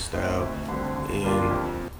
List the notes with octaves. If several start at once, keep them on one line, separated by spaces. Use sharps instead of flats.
A3 C4 D#4
D2
D3 G3 C4
D3
G3 A#3 D4 F4
F2